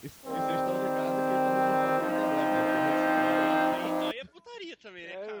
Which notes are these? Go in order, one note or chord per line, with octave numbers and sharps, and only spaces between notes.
F2 D#3 G3 C4
G2 F3 C4 D#4
G2 F3 C4 D#4